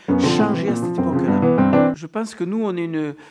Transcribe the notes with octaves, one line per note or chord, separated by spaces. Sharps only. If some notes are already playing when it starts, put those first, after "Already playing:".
F#2 B3 C#4
D3 F3 C4
A2
E3
A#2
F3
F#2 C4
C#3 F3
G2 B3
E3 B3
G2 C4
E3 C4 D4